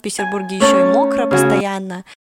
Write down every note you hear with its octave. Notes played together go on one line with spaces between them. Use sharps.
G#5
A3 C#4 C#5 A5
C#3 F#4 G#5